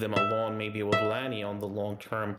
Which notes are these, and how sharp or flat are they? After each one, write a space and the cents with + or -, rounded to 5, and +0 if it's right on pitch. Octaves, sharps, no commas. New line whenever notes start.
E5 +10
E5 -5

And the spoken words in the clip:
them alone, maybe with Lani on the long term.